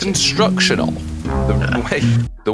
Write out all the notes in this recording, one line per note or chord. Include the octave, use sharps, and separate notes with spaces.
C#3
F#3
D#2
C2
B3
A#2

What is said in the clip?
construction of the way the